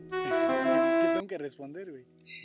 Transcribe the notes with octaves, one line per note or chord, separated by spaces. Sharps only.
F#4
E4
C4
E4